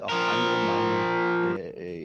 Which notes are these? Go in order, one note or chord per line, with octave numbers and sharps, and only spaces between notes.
F3 A#4